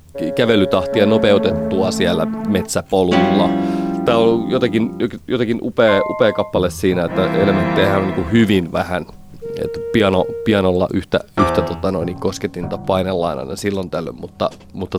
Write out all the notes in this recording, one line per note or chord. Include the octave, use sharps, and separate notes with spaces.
C#3
A3
F3 G3 B3 C#4 E4
D#5 A5 C6 C7
E3 G3 A#3 C4 F4 E5
A#4
E2 C5 D6